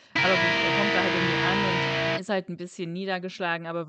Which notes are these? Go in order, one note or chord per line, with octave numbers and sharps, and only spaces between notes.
E4 A#4